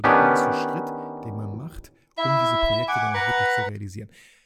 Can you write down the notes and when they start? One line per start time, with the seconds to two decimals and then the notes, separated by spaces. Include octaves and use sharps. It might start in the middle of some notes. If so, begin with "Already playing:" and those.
0.04 D#3 B3 C#4 D4 G4 B4
2.18 E4 E5
2.88 F#5 G#5 D6
3.15 B4 F#5 A#5